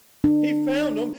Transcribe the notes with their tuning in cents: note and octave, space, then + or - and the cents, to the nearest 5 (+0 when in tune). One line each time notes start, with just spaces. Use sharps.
D4 +35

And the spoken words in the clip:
He found them,